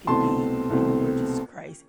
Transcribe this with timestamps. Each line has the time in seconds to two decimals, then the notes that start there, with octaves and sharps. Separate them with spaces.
0.07 C2 B2 A3 C4 A5 C6
0.70 C2 B2 A3 C4